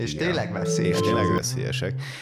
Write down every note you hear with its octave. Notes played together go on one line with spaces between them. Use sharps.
A2 F3
E3 F#3 A4
G2 D3 F3 F#3 F4 C6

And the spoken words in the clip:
És igen. tényleg veszélyes. És tényleg veszélyesek.